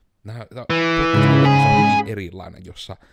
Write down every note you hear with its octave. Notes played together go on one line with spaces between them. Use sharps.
E3
G#2 C#3 B5
G#4